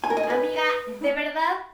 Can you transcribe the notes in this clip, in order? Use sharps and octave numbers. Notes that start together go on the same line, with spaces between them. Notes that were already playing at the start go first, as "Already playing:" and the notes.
G#5
A#4
D#5
G#5
B4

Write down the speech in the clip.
Amiga, de verdad